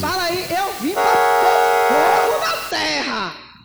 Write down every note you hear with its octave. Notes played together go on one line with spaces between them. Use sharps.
G#4 A#4 C#5 E5 F#5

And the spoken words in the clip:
Fala aí, eu vim para pôr fogo na terra.